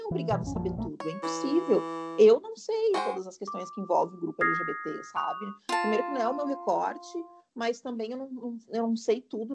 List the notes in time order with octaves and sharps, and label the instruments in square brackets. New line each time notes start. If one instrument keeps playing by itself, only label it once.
[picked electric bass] E3
B2 E3 G3
G#1 F2 C#4
A#1 F#2 A#2 F3
A#1 A3 A#3
[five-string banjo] C#5
[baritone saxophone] E3
[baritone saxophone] G#3 [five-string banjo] F#4 C5 G5
[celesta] D6
D#6 F6 G#6 A#6 C7
C#6 D#6 F#6 F7
[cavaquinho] F4 A5